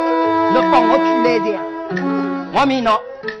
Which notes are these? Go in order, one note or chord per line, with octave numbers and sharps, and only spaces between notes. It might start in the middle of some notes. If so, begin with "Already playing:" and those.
Already playing: E4
C#4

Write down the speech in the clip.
你帮我举来的，我明侬，